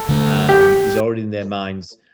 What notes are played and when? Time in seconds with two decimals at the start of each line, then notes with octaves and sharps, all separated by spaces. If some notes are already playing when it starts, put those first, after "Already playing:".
Already playing: A4
0.09 D3 A3
0.49 G4